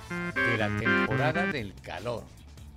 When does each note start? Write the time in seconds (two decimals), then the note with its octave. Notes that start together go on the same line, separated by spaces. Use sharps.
0.10 F3
0.36 C4 G4 C#5
0.60 G#2
0.85 G3 C4 F4
1.11 C3
1.35 G3